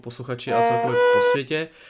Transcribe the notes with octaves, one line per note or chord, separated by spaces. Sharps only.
A#3
B4